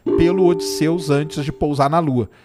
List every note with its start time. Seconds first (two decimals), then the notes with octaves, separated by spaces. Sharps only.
0.06 D4 G4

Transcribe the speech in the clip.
pelo Odisseus antes de pousar na Lua.